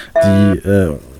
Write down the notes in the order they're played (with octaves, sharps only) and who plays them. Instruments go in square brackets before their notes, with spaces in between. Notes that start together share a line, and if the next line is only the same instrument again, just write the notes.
[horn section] E3 [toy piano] E5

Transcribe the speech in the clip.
Die äh,